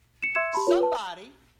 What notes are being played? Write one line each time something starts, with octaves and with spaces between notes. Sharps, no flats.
C#7 E7
E5 C6 E6 G#6 C#7 E7
G4 A5 B5 C6
F4 A#4 C#5
B4 A5